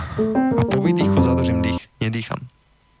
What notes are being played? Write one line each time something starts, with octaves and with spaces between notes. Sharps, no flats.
A3
C4
A#3
G3
F3
G2
F2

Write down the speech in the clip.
a po výdychu zadržím dých, nedýcham